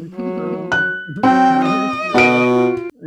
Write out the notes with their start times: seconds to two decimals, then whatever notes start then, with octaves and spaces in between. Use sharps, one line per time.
0.15 F#3
0.72 F#6
1.23 F#3 C4 G5
1.65 D#5
2.14 B2 F#4 D7
2.51 F4